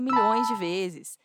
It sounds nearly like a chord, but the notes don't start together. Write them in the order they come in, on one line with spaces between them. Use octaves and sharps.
E6 B5 A5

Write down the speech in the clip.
milhões de vezes.